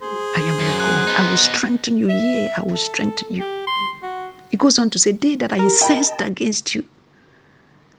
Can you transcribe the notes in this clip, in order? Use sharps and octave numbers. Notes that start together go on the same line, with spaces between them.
G#4 C5
F#2
F#6
B3 D#4
E5
A4
G4
C6
F#4
G4 A#4
D#5 G5 A5 B5